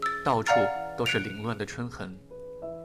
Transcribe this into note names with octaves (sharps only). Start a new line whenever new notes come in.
E6 A6
D5 F5 F#5 A#5 F6 A6
F#6 C#7 D7 F7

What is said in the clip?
到处都是凌乱的春痕。